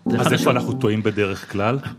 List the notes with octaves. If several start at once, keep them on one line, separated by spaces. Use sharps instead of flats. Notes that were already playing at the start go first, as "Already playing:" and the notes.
F#3 A3 C4
F3 A#3 C#4
C3